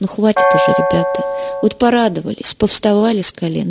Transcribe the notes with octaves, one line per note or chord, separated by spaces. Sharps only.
C#5 F#5 A5 C#6 G6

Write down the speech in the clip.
Ну, хватит уже, ребята. Вот порадовались, повставали с колен.